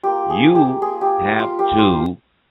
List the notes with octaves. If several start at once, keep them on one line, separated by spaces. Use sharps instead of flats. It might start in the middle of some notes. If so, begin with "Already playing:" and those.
A#3 F4 G4
G#4
G4
A#3 F4 G#4
G4
F4
A#3 F4 G4
F4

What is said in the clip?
You have to